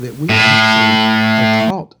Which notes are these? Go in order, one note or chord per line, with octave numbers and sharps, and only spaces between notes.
A2